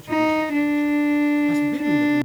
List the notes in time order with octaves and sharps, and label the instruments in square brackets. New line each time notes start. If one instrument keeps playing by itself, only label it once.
[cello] D#4
D4
D4